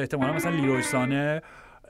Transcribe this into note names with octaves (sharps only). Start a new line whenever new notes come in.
C#4 F4
D4 E4
C#4 F4
F4
D4 F#4
D#4 B4
D4
A4
D4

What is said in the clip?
احتمالا مثلا لیروی سانه